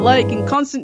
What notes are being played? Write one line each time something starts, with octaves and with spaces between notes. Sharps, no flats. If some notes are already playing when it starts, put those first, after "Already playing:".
Already playing: G#1 G2 E3 G#4